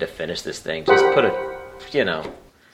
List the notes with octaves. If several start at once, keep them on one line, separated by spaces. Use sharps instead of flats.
G4 A#4 C5 F#5 B5